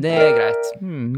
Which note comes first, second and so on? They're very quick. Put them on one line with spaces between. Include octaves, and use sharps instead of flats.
E5 G5 A#4 D5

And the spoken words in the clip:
Det er greit. Mm.